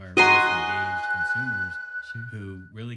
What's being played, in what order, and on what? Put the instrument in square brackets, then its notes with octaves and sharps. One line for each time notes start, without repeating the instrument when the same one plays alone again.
[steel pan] F#4 A#5 [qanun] D#5 G#5 C6 [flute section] F#6